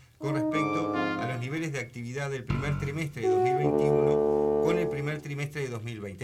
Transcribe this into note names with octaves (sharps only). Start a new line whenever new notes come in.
D#4
G#2 D3 D6
F2 F4
F#1
F#4
D2